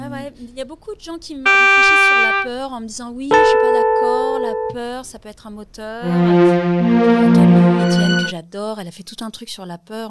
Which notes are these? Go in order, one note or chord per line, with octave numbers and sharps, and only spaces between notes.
G4
A4 B4 A5
F3
A#3
F3
F#6